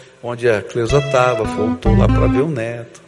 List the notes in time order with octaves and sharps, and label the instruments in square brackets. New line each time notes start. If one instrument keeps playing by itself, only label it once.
[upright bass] C#3 [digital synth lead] E5
[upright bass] F#2 [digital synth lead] B3
[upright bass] A1 C3 [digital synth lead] G3
[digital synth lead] C4